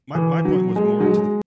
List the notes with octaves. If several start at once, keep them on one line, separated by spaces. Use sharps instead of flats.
E3
F#3
G#3
F#3
G#3